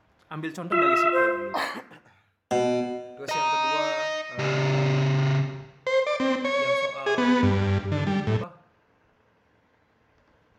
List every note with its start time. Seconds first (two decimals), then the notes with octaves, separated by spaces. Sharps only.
0.72 F4 E5
1.13 C5
2.51 B2
3.29 D#5 A#5
4.38 C#3 G4
5.87 C5
6.07 D5
6.20 C4
6.45 C#5
7.06 G#4
7.18 B3
7.43 G2
7.92 D3
8.07 G3
8.27 A2